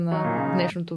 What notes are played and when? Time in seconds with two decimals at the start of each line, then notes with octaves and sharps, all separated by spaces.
0.12 F#3 D#4
0.24 A#2
0.35 C#3